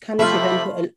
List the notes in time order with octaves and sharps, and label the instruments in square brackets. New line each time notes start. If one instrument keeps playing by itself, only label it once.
[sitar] F2 C3 E5 [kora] A3 F4 [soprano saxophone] B5